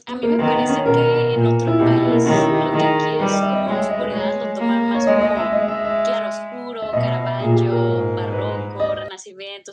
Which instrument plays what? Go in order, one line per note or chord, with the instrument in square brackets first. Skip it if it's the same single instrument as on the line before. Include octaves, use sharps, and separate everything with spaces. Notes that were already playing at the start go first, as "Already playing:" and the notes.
[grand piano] B3
A#3
[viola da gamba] D#3 [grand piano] B3
[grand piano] B3
C#4
[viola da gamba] B2 [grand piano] A#4
[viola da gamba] A#2
[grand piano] E4
[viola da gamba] B2 [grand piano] G4
[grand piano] E4
B3
A#3
[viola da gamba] D#3 [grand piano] C#4
[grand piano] G4
E4
G4
E4
[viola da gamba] D#3 [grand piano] G#4
[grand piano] A#4
[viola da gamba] G3 [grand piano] B4
[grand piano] D#5
E5
D#5
[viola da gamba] G#3 [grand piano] C#5
[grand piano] E5
D#5
B4
[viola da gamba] G#3 [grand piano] C#5
[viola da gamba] A#3
[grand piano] C#5
[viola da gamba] G#3 [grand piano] D#5
[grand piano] D#5
E5
[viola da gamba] G#3 [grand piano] D#5
[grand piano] E5
E5
E5
[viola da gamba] B2 [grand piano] D#5
[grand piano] E5
E5
[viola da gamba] A#2 [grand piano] G#4
[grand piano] G4
A#4
[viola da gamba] G#2
[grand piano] B4
D#5